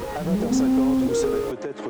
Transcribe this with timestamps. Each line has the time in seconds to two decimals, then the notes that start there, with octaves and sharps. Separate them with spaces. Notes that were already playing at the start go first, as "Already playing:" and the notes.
0.19 F3
0.27 F#3
0.34 G#3
0.42 A#3
0.50 C4
1.08 A#4
1.23 G#4